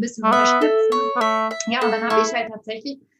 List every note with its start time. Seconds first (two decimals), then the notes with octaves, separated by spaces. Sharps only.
0.24 A3
0.32 B3 E5
0.61 A4
0.92 C#5
1.16 B3
1.21 A3 E5
1.51 E5
1.81 A4
2.10 A3 E4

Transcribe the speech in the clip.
bisschen unterstützen. Ja, und dann habe ich halt tatsächlich